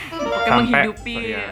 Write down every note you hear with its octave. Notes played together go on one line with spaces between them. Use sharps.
E4
D5
A#4
F5